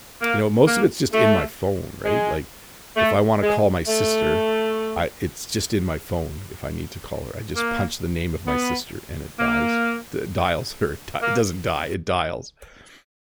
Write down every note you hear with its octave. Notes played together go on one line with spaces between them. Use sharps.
A#3
A#3
A3
G#3
A3
G#3
A3
A#3
B3
A#3
A#3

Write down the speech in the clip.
you know, most of it's just in my phone, right? Like if I want to call my sister, I it's just in my phone. If I need to call her, I just punch the name of my sister and it dies. Dials her. It doesn't die. It dials.